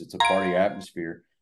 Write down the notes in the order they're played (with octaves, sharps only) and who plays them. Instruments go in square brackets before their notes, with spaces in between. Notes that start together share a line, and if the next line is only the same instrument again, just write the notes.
[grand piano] F5 C6 G#6 [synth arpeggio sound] A#5 D7